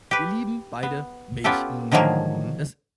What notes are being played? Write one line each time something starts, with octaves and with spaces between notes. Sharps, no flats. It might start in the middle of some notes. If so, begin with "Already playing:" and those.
G4 B4
B3
B3 C#4 F4 G4 A4
D3 D#3 F3 F#3 A#3 G#4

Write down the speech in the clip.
Wir lieben beide Milch. Mhm. Das,